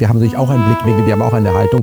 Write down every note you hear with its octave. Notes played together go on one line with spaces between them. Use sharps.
B3
E4
A4
A#4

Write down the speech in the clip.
Wir haben natürlich auch einen Blick, wir haben auch eine Haltung.